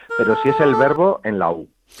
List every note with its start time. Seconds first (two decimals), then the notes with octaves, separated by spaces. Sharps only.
0.10 A#4
0.29 A4
0.47 A4
0.59 G4
0.72 A4